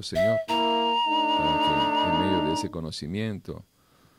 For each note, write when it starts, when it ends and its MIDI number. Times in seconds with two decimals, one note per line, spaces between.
0.15 0.38 76
0.49 0.93 58
0.49 0.93 64
0.49 2.60 82
1.07 2.70 57
1.07 2.70 62
1.07 2.70 63